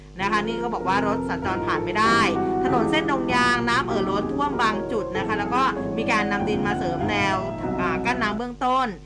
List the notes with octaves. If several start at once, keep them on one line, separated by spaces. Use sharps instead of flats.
C#2 C#3 F3
A#4
A#4
A#4
F1 F2 C3 A#4
B4
A#4
A4
A1 G#2 F3 A#4
A4
G#1 G2 E3 G4
F#4
C#2 C#3 E3 G4
B1 A#2 F#3
F1 D#2 D#3 F#3 G4
G#4
E2 B2 F#3 A#4
C#5
C5
G#1 F#2 C#3 E3 A4
G#4
G#1 G2 E3 C#5
D5
F#5
F1 D#2 D3 F3 G5
F#5
A#1 G#2 D#3 F5
E5
C2 B2 F#3